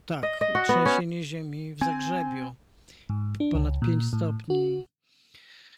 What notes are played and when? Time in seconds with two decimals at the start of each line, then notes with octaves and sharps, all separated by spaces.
0.23 D#5
0.41 D#5
0.55 F#4
0.69 B3
0.85 C#4
1.81 C4 G#5
3.10 G#2
3.40 D4
3.55 C#2
3.82 A#2
4.13 A2
4.50 F#4